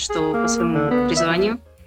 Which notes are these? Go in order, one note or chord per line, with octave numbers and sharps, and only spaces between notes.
G#4
A#3
A#3
D3
B3
E5
F3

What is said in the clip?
что по своему призванию,